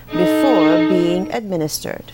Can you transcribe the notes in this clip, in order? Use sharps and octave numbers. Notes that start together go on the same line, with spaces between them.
D#4 A4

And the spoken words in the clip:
before being administered.